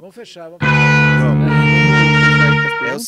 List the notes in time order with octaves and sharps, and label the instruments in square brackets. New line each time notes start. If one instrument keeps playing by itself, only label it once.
[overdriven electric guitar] D2 [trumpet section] B4
[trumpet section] A#4